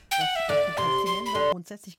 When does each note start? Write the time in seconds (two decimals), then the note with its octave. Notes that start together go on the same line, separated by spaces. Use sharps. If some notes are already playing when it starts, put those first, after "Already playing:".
0.11 G5
0.21 F#5
0.36 E5
0.49 D3 D5
0.77 C3 C6
1.06 C6
1.26 B5
1.35 D3 C6